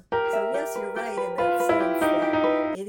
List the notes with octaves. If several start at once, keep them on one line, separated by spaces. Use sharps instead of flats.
G4 A#4
E5
G4
B4
G4
B4
F4 B4
B4
E4
G4
D#4 G4
G4
D#4
B4